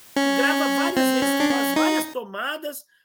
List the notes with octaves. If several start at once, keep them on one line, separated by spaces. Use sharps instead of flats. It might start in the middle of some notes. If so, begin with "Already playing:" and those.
C#4
C4
C#4
D4
C#4
D#4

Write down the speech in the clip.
tu grava várias vezes, tu faz várias tomadas